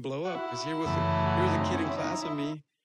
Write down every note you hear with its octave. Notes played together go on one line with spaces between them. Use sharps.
F#4
E4
F#2 C#3 E3 A3
F#4
E4
D#4
C4
C#4
E4
D#4
E4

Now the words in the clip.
blow up. Cause here was, here was a kid in class with me